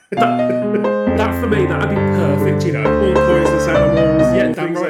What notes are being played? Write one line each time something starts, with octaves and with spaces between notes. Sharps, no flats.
B2 F5
D#5
G#3
C5
F2
D3
G2
D3
D2 C5
C5
D3
C5
C2 D5
D#5
B2 D#5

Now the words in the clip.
that that for me that'd be perfect. You know, All the poisonous animals, all Yeah, the things right.